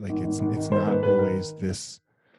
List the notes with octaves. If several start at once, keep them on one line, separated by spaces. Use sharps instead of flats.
G#1
G#1
G#1
D#3
D#3 C5
G#2 B4
G#1 B4
D#3 A#4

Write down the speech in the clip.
Like it's it's not always this